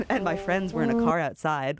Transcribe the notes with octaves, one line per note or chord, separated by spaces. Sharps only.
G3
A#3